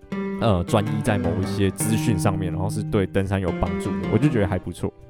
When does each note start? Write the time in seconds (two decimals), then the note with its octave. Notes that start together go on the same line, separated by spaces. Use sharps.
0.12 G3
0.68 D#3
0.87 D3
1.06 B2
1.24 G#2
1.43 G2
1.80 D#3
3.48 F3
3.66 G3
3.85 G3
4.03 F3
4.22 D#3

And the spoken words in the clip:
呃专一在某一些资讯上面，然后是对登山有帮助的，我就觉得还不错